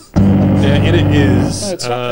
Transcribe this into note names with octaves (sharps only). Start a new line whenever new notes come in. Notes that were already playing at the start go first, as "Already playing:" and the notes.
A#1 G2 D3 G3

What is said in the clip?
now it is. No, it's not.